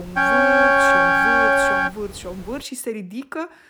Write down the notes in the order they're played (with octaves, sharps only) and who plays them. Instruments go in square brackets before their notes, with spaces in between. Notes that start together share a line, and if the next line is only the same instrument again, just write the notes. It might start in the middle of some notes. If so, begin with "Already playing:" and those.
[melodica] C#4 C#5 G5